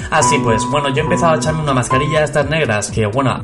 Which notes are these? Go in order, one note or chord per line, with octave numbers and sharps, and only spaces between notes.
B2 B5
B2
C3 C6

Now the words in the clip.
Ah, sí, pues bueno, yo he empezado a echarme una mascarilla estas negras, que bueno,